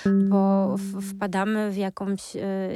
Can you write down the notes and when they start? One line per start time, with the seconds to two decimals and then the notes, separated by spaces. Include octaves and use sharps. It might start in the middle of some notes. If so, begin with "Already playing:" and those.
0.06 G3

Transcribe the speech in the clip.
bo wpadamy w jakąś y,